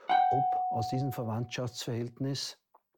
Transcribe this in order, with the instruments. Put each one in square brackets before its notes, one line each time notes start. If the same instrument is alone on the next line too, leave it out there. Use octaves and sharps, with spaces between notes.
[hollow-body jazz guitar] F#5 G5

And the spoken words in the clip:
ob aus diesem Verwandtschaftsverhältnis